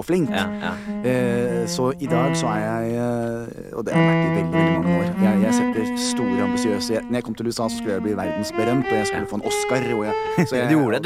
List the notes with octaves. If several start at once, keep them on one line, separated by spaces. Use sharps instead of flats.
G#3
G#3
G3
F3
E3
E3
E3
F3
G3
B3
B3
A#3
D#4
F4
G4
G#4
A4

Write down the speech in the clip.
flink. Ja, ja. Så i dag så er jeg eh, Og det har jeg vært i veldig veldig mange år. Jeg, jeg setter store, ambisiøse jeg- Når jeg kom til USA, så skulle jeg bli verdensberømt, og jeg skulle få en Oscar. Jeg, så jeg, Du gjorde det?